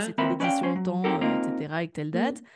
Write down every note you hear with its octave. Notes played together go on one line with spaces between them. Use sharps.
D#2 C4 A#4 B4 E5 B5
C#4 B4 D5 D#5 F5 G5
C#4 C5
F#3
C4 D#4 G4 A4 A#4
A#3 C4 D#4 F4 A#4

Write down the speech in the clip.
c'était l'édition temps, etc., avec telle date.